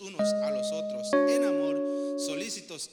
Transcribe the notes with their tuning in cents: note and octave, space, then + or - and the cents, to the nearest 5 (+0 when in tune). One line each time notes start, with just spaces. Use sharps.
G#3 +0 D#5 +0
D4 -30 F#4 -10 C#5 +5